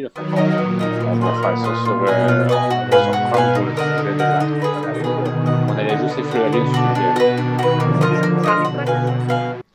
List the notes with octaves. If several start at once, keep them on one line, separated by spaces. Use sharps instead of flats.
D#3 F#3 B3
D#4 A#4 D#5
A#2 B3
D#4 A#4 D#5
B3
F4 B4 D#5
A#2 B3
F4 B4 D#5
B2 F4
B4 D#5 G#5
F4
B4 D#5 G#5
G#2 F#4
B4 F5 G#5
B2 F#4
B4 F5 G#5
D3 D#4
A#4 D#5 F#5
D#4
A#4 D#5 F#5
D#4
G#4 B4
B2 D#3 D#4
G#4 B4
B2 D#3 G#4
D#5 F#5
D3 G#4
D#5 F#5
D3 B3
D4 F#4
B2 B3
D4 F#4
B2 D4
F#4 B4
B2 D#3 D4
F#4 B4
D3 F3 A#3
F4 A#4 D#5
D3 A#3
F4 A#4 D#5
B2 F#4
B4 F5 G#5
F#4
B4 F5 G#5